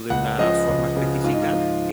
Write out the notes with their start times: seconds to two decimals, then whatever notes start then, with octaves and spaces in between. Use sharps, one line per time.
0.10 C#2 F#5
0.39 C#3 F3 D#5
0.67 C#2
0.96 C#3 F3
1.24 G#2 F4
1.33 D#4
1.42 F4
1.53 F3